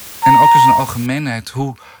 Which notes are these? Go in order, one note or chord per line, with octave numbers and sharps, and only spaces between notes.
A#5